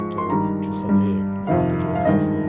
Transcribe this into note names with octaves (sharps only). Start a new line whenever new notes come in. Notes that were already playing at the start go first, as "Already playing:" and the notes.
Already playing: G#2 F3 G#3 C#6
C6
G2 D#3 G3 A#5
G2 G3
F2 C3 D#3 F5
F5
G2 D#3 G#3 D#5